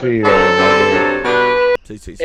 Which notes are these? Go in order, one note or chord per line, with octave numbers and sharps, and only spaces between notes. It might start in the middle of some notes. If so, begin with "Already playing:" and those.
D3 F#3 C4 A4
F#2 D3 G3 C4
G2 F#3 C4
B2 G3 D4 B4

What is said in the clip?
sí, de verdad que Sí, sí, sí.